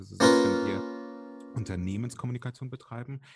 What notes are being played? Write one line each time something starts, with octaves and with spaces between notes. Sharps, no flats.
A#3 C#4 F4 A#4 B4